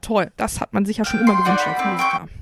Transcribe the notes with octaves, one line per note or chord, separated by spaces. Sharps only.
F5 G5
C6
D#4 F#4 D5
B5
C4
G5 C#6 G6